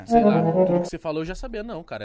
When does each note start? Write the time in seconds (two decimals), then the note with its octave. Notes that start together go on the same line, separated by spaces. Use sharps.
0.11 A#3
0.21 G#3
0.31 E3
0.42 E3
0.53 F#3
0.67 F3